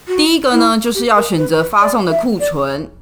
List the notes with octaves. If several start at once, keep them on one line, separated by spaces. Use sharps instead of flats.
F#4
E4
G4
A#4
B4
B4
D5
E5
D5